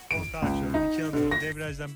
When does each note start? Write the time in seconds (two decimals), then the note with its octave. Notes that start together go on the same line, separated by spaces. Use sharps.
0.11 D7
0.42 C#2
0.74 D#4
1.13 D3
1.31 A#6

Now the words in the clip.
Kontağı açıyorum, ikiye alıyorum. Debriyajdan